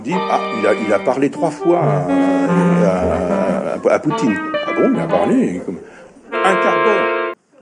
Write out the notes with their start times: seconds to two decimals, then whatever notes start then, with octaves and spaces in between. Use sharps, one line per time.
0.11 G3 A#4 D5 D#5 A5 D6
1.35 D4
1.60 G4
1.81 D3
2.07 C#4
2.47 F3
3.00 E2
3.29 G3
4.10 A3
4.27 D#4
4.54 D5
4.67 E4
4.94 E3
5.09 G3
6.32 A#3 E4 F4 A4 C5